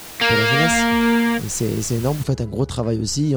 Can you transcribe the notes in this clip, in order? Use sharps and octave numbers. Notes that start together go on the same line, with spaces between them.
A#3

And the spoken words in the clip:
pour la jeunesse. C'est, énorme. Vous faites un gros travail aussi.